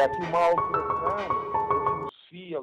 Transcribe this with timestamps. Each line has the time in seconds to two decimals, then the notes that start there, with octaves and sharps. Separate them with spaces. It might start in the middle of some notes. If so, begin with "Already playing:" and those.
Already playing: A5
0.58 C#6
0.74 E6
0.90 C#6
1.07 C#6
1.30 C#6
1.54 A5
1.70 C#6
1.86 C#6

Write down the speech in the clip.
há aqui uma alteração da filosofia